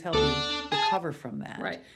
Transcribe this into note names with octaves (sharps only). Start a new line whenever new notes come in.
D2 B3 D4 A4 D5
G#4 G#5 A5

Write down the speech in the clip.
help you recover from that Right.